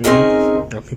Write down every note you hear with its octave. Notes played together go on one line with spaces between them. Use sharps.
C4 C#4 D#4 G#4 A#4